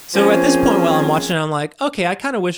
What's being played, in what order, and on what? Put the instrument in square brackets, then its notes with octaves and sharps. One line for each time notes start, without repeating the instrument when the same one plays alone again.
[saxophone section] F3 A#3 C4 C#4 G#4